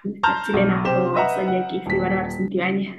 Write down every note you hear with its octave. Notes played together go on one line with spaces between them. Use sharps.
A5 A#5 C6 F6 G6
B1
C3 G4 C5 E7
B4 D#5 E5 F#5 A#5
F#5
D#1 B6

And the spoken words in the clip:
nuestras chilenas como Sonia Kif y Bárbara Santibáñez